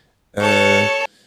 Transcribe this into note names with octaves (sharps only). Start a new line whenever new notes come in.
A4 C#5